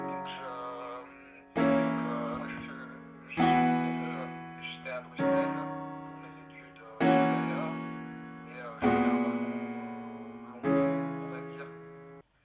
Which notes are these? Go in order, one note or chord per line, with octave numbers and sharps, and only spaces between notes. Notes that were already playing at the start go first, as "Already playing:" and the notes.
Already playing: C#3 F#3 C#4 E4
E3 A#3 C#4 E4
E3 B3 F#4
D#3 F#3 C#4
E3 A#3 C#4 F#4
A#2 G#3 B3 F#4
C#3 E3 G#3 C#4